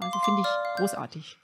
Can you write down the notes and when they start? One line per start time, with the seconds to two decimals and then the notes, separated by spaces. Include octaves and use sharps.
0.02 F5 D6
0.13 C6
0.23 F5 D6
0.44 D5 F6
0.65 F5
0.77 G6